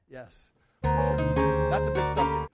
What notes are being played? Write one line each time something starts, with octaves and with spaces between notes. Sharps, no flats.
D2 B3 A#4 C5
B4 C#5 G#5
B2 D3 D#4
D#2 C#4 G4 G#4 A#5
F#4 A#4 D5
A#3 C#4 G4 A4 A#5 B5